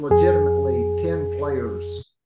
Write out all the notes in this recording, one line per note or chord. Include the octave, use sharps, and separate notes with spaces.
F2 G#4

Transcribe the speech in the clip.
legitimately 10 players